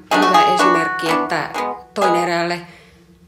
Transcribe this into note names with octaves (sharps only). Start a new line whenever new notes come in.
B2 A3 D4 G#4
F#4
G#4
E3 B3 D4 F#4
E3 B3 D4
B2 G#3 B3
B2 G#3 B3 G#4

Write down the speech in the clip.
hyvä esimerkki, että toin eräälle